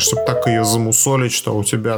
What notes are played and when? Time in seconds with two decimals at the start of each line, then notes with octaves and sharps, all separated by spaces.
0.07 A4
0.17 E5
0.26 B4
0.36 D#5
0.45 F5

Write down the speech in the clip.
чтобы так ее замусолить, что у тебя...